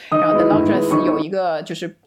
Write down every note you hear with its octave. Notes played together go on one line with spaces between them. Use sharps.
D#3 D#5 D#6
G#3 B3 E4
D#3
G#3 B3 E4
D#3 C#5 C#6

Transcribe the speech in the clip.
然后 The Laundress 有一个就是。